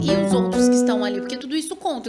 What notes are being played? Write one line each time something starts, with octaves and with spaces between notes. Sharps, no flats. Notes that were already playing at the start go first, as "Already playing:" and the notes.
Already playing: A2 E3 A3 D#4 F#4
G3
F#3
B3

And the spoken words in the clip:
E os outros que estão ali? Porque tudo isso conta.